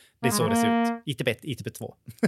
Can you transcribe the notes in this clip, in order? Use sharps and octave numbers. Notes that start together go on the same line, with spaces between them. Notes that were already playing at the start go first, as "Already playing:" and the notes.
A#3
G#3
E3
A#3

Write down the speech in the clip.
Det är så det ser ut. ITB 1, ITB 2.